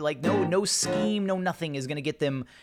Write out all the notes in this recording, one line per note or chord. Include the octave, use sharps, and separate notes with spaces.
G#2 F3 A#3 D4 G4
D#2 D3 F3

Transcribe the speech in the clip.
like no no scheme, no nothing is going to get them